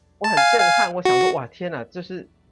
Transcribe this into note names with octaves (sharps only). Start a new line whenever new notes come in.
A5
F5 G#5
F5 G#5
F#4